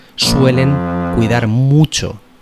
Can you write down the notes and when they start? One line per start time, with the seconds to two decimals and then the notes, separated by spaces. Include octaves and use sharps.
0.21 A#1
0.55 F2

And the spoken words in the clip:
suelen cuidar mucho